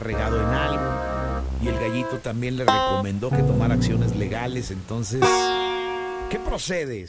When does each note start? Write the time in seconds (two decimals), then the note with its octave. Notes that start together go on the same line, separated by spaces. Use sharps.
0.12 C2 A#3 C4 D#4
1.65 E4 C5
2.68 C4
3.31 A#1 C#3 B3
5.22 A#3 F#4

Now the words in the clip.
regado en algo y el gallito también le recomendó que tomara acciones legales. Entonces, ¿qué procede